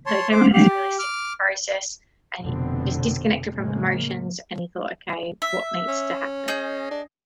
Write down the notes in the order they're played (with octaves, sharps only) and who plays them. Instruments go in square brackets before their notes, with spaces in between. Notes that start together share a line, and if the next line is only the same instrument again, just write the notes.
[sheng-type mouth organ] C#5 A5 C6
C5 D6
G4
D6 F6
[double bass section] F1 B2 D3 B3 C4
A2 C#3 G#3 A#3
[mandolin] E5
[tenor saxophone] C#4
[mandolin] G#4 D#5 G6
[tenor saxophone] D4